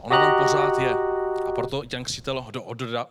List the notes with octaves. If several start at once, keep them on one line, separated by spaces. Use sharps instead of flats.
F#4 G4 D#5 A#5 F#6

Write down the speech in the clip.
Ona tam pořád je. A proto Jan Křitel